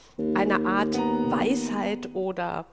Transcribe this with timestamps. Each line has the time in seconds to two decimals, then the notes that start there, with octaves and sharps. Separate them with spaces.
0.19 D#2
0.94 B3 A#5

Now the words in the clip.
eine Art Weisheit oder